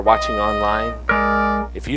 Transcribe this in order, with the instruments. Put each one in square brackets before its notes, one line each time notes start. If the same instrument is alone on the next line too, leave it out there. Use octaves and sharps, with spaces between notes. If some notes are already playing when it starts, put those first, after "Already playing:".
[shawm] D#5
[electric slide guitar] G#3 A#4 [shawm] D5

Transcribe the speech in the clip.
watching online, if you